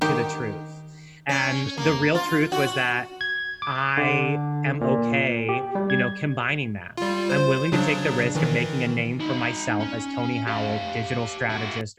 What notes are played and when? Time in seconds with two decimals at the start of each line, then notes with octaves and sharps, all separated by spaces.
0.01 D#3 G4
1.29 C#4
1.77 A#3
2.15 F4
2.52 F#4
3.21 G#6
3.62 D6
3.97 D3
4.81 A#2
5.49 G4
5.75 G3
5.90 G#6
6.97 G3 F4
7.30 C5
7.72 C#3 F#3 D4
8.35 D#3 E3
9.20 D#4 B5
9.80 C#4
10.47 G4 F5
11.49 E4 F#4